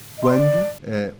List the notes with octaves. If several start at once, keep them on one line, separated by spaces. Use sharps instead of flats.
D#5
C6
D5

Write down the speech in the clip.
quando é,